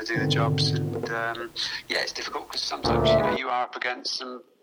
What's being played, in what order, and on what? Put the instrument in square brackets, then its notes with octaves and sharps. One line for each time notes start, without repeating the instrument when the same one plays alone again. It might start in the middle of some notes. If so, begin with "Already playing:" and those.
[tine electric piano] G#2 B2 D3 D#3 B3 C4
[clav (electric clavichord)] D2 A#2 C#3
[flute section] E5
[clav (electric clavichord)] G#3 [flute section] B4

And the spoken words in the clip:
to do the jobs. And um, yeah, it's difficult because sometimes you know you are up against some